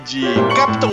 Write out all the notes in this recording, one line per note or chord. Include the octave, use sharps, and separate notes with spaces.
F4 G4 C#5
A#2 G3 C4 E4
C6 C#6 C#7 F#7
A2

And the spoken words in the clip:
de Capitão